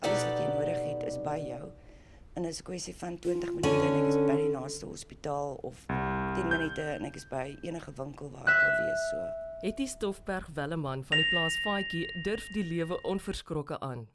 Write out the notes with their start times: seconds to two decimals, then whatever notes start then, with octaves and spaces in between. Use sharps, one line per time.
0.03 B2 D#4 G4 A4 D5 F#5
3.25 F4
3.63 D3 C#4 A4
5.89 C2
6.51 G6
8.47 E5 F#6
11.12 A#6 F7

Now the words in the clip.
Alles wat jy nodig het is by jou. En dit is 'n kwessie van 20 minute en ek is by die naaste hospitaal of 10 minute en ek is by enige winkel waar ek wil wees so. Etie Stoffberg Welleman van die plaas Faatjie durf die lewe onverskrokke aan.